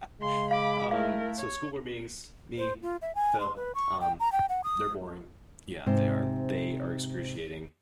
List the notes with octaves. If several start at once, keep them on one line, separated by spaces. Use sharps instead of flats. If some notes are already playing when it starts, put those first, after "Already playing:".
C#3 G#3 C6
F5 B5 D6
A3 E4 A#4 F5
C#5
C5
F4
E5
G#5
C6
B4
C#6
G5
A#5
G5
F#5
D#6
G#2 C3 C5